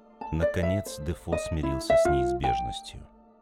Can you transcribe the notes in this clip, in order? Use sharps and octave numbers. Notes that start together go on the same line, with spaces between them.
A5
D5
E5
C5
D#5
E4
E5
F4
G5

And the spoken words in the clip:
Наконец Дефо смирился с неизбежностью.